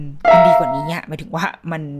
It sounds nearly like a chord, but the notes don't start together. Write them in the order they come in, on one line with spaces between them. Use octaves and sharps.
F5 E5 A#5